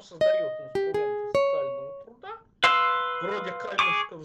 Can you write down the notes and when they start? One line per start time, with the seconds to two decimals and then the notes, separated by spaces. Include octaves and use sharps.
0.21 D#5
0.75 G4
0.94 G#4
1.35 C#5
2.64 B4 F5 C6 E6
3.79 G#4 C#6 D6